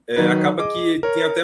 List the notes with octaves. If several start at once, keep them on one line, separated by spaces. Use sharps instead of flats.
D#3 F#3 D#4 B4
G#4 D#5 D6
A#4 C#5